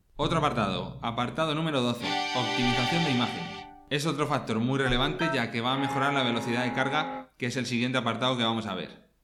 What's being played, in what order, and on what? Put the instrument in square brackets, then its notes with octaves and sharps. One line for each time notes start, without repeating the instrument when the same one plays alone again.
[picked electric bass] B1 C#3
[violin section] D4 G4 F#5
[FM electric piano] F#4
E5 A#5 G6
[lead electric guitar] C4 G#4